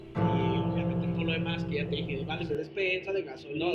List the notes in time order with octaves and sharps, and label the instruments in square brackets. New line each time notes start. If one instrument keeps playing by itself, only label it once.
[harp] C2 A2 E3 F3 A3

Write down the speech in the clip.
Y obviamente todo lo demás que ya te dije, vales de despensa, de gasolina, No,